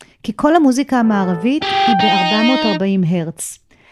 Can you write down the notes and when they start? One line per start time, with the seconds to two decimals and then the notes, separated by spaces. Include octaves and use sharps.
1.00 A1 B3 A4
1.62 G4 G#4 G5
2.00 D#4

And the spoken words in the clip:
כי כל המוזיקה המערבית היא ב-440 הרץ.